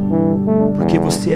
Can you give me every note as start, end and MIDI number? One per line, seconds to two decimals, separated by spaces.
0.11 0.33 52
0.47 0.68 57
0.80 1.14 40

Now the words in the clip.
Porque você